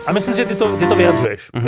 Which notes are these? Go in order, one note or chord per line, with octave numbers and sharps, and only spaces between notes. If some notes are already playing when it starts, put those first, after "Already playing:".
Already playing: A#4
G3
G3
G3
G2
G2 F4
G3
E4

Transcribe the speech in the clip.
A myslím si, že ty to, ty to vyjadřuješ, mm-hmm.